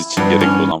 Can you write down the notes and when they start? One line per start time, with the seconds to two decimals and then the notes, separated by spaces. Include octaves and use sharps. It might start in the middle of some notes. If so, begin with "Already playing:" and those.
Already playing: E4
0.17 G2
0.41 C#4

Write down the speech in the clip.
için gerekli olan